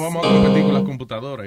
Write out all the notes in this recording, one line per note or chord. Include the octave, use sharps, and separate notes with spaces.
C2 D#3 F3 G#3 D6